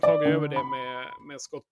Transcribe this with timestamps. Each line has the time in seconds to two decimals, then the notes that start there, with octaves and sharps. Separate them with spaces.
0.03 D5
0.25 D3
0.56 B5